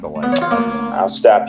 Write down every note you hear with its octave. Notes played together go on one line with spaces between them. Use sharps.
B3
C#5
F4
A#3